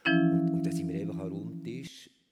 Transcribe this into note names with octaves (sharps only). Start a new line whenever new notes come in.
E3 F3 C#4 E4